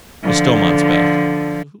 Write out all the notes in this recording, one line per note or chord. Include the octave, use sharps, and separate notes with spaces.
D3 F3